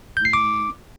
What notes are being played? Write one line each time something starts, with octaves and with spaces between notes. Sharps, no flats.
G6
C7
D6